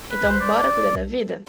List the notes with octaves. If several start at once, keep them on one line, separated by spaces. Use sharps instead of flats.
B4
C5
D5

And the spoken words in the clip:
Então, bora cuidar da vida?